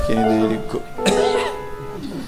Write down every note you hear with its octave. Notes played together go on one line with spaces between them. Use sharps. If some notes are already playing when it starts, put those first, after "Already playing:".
Already playing: D5
F#5
A3 F5
B3 A4
G#4
B4
A4
B4